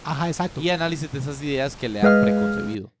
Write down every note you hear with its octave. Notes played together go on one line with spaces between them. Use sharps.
G#3 G#4 B4 D#5 F5 F6